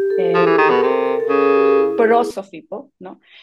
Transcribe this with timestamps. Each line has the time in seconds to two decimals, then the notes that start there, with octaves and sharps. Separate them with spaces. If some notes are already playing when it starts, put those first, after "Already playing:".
Already playing: G4
0.10 A4
0.34 F3 G#4
0.46 E3
0.58 D#3
0.70 B2
0.75 A#4
0.81 C3 A4
1.06 A4
1.20 A4
1.29 C#3 G#4
1.41 G#4
1.54 G4
1.65 G#4
1.77 E4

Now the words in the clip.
eh, ProSofipo, ¿no?